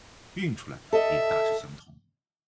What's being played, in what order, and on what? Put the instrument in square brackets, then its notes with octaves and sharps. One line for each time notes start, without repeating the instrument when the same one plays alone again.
[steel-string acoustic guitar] A4 D#5 [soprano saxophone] E5